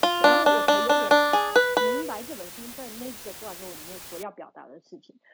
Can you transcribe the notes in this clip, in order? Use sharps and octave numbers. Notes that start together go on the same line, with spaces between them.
F4
D4
D4
D4
D4
D4
G#4
B4
B4